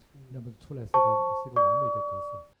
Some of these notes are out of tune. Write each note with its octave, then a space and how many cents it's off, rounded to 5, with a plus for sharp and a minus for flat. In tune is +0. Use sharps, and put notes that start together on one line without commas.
C5 +20 A5 +5 C#6 +5
D5 +0 C#6 +40